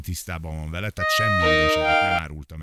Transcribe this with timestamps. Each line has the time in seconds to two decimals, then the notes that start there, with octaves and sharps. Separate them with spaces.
1.00 D#5
1.40 D#4 A#4
1.82 F5 G5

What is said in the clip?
tisztában van vele, tehát semmi újdonságot nem árultam